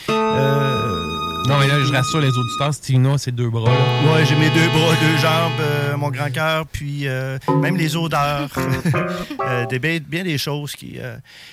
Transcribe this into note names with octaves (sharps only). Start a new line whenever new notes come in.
A3 D#6
B2 A3 G#4
D3 D#3 C#4 F#4 A5
C3 F3
F3 F#3 F4 D5 D#5
G4 C#5 E5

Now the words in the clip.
euh, Non, mais là, je rassure les auditeurs, Stina, c'est deux bras, là. Ouais, j'ai mes deux bras, deux jambes, euh, mon grand cœur, puis euh, même les odeurs, euh, des, bien, bien des choses qui,